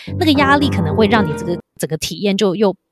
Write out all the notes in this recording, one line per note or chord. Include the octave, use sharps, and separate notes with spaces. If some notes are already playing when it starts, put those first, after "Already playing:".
G1
F2 C3 G3
G1
F2 C3 G3
F1 A#4
F3